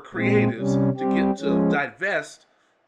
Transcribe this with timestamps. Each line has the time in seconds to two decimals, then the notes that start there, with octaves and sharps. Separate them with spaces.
0.14 A#2 G#3 C4
0.57 C3 G3 C#4
0.98 G3 C4 G4
1.39 F3 G#3 C#4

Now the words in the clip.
creatives to get to divest